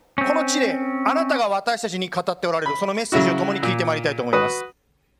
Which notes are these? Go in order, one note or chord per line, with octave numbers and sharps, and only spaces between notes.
C4 C#4
B5
C#3 F#3 E4 F#4
A#2
F#4 B4 D#6